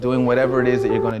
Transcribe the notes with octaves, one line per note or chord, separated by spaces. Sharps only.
B4
A4
F#4
G4
A4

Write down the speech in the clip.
doing whatever it is that you're going